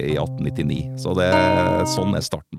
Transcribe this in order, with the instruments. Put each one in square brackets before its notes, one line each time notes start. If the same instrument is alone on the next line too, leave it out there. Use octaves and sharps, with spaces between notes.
[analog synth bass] C3
[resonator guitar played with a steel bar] D#4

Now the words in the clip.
i 1899. Så det, sånn er starten